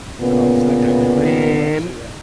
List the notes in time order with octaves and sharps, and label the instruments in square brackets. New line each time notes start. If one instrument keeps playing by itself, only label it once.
[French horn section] A#2 C#3 B3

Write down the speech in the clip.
No, pues está cañón. Eh,